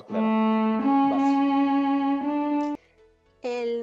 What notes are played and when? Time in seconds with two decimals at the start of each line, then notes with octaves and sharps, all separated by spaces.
0.11 A3
0.82 C#4
1.18 C#4
2.24 D4